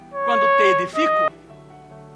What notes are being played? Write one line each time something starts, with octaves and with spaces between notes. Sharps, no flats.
C#5
D#5